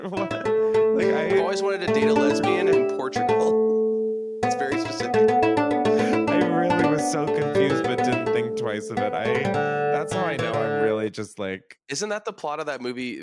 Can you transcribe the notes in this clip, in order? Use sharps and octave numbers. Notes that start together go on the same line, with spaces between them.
E4
E4
A3
A3
G3
G3
A3
A3
D4
E4
G4
E4
B3
A3
B3
E4
E4
B3
A3
B3
E4
D4
B3
A3
B3
E4
D4
B3
D4
B3
D4
B3
A3
D3
G3
E3
B3
B3
E4
A3
B3
A3
B3
G3
D3
E3
E3
D3